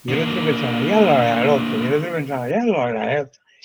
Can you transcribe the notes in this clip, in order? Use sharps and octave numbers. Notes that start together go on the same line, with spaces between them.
D3 A#3